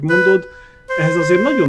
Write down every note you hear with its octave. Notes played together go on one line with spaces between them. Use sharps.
B4
C5